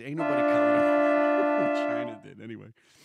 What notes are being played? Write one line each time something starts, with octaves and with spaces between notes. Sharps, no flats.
D4 F4 E5